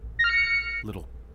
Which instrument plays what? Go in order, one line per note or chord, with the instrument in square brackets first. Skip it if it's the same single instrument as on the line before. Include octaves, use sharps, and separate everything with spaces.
[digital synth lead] A#6
F6
C#7